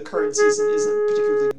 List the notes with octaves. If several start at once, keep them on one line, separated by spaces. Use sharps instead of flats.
G#4
G#4
G#4